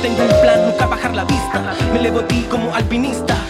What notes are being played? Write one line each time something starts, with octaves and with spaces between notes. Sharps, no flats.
C#4 C#5 D#5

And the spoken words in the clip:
Tengo un plan, nunca bajar la vista. Me elevo a ti como alpinista.